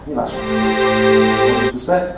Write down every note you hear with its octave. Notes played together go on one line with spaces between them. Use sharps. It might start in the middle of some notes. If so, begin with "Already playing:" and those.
A2 G4 C5 A#6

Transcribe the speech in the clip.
Nieważne. Może być puste.